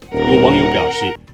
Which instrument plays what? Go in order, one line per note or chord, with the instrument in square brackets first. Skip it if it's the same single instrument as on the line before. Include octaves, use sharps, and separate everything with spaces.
[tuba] D#1 [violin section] A#4 F#5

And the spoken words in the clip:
有网友表示